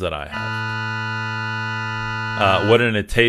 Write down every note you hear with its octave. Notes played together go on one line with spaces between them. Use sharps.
A2 A5 B5 D#6 F6 F#6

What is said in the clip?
that I have. Uh, what an